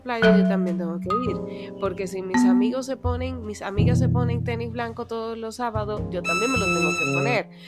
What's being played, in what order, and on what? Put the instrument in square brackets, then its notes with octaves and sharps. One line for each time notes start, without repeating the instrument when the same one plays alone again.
[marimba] F#3 A4 E5
D#6
B3
[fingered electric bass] F#2 B2 E3
[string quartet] E6
[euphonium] F3
C#3